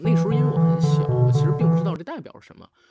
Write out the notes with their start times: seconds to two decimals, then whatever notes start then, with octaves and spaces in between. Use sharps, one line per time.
0.05 E3
0.31 D3
0.56 E3
0.83 D3
1.09 B2
1.35 D3
1.60 E3